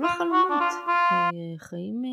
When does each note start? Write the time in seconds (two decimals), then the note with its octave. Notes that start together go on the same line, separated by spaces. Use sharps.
0.04 F4
0.32 F#4
0.50 D4
0.60 F4
0.88 F4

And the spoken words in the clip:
לה חלומות, חיים